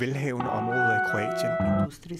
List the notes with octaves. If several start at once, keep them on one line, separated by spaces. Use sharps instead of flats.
F#4
F#5
E5
G2 F3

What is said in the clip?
velhavende områder i Kroatien.